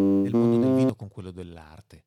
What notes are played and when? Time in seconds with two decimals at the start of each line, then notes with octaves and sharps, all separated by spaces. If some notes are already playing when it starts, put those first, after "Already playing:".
Already playing: G2
0.33 A#2
0.63 C3